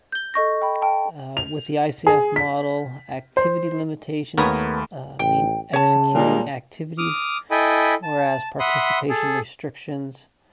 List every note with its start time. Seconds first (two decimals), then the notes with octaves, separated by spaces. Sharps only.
0.12 G6 G7
0.34 A4 D#5 C#6 A#6
0.62 G5 B5
0.82 G5 A5
1.37 F7
2.07 G#4
2.36 B6
3.37 C5
4.38 D#2 A3 B3 A#4 C#5 B5
5.19 A1 G5
5.73 C#3 C#5 A5
6.13 A#2 G3 G#3
6.98 D6 D#6 F6
7.51 E4 A4 D#5 G5 G#5 B5
8.03 A5
8.60 E5 F#5 B5 C6 D#6
9.09 G#4 A4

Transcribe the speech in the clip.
Uh, with the ICF model, activity limitations uh, mean executing activities, whereas participation restrictions